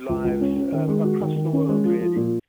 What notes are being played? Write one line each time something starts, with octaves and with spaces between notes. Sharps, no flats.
C#2
C#2
C#4
C#4
D#3
G#3
F#4
D#3
D#3
C#4
G#3
F3
F3
A#2